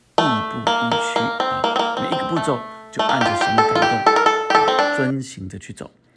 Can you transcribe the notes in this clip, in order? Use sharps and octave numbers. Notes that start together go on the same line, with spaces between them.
A3
A#3
A#3
A#3
C4
A#3
C4
A#3
C4
C4
A3
A3
A#3
G4
F4
G4
A4
F4
G4
A4
A#4
A4
G4
A4
C4
D4